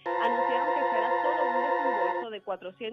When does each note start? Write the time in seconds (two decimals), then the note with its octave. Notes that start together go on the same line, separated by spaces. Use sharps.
0.06 F4 B4 C5 A5 A#5